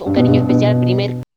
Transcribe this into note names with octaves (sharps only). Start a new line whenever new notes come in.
G2
B2
G2
G2
B2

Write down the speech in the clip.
un cariño especial al primer